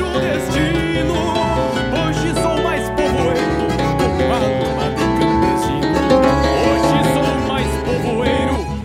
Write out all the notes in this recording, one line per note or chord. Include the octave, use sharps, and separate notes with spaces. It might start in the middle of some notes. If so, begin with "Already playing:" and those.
Already playing: G#3 C#5
C3
F#3
D#3 C#5
G#3
C3
A3
G#3 E5
C3
C3 F#5
D#3 G#5
A3 F#5
F#3 E5
F#3 A4
A3
C#3 F#4
E3
G#3 D#4
G#3
D#3 C#4
F#3
C3
C3
A3
A3
A3 E4
A3 E4
F#3
A3
G#3 D#4
C#4
G#3
C4
G#3 C#4
C#3 D#4
A3 E4
D#3 C#4
C3 C#4
A3
G#3
G#3
D#3
A3
C3 C#4